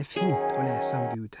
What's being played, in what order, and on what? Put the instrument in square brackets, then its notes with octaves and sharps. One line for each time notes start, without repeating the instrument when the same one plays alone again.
[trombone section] D#3 F#3 C#4 [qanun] G#4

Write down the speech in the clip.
er fint å lese om Gud